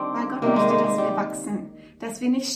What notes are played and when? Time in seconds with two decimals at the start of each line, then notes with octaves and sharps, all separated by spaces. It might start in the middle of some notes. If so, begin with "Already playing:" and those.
Already playing: D#3 G3 C4 D4
0.42 C3 D#3 G3 A#3
0.56 G#3
0.70 G#3
0.84 G#3
0.98 G3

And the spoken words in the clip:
weil Gott möchte, dass wir wachsen, dass wir nicht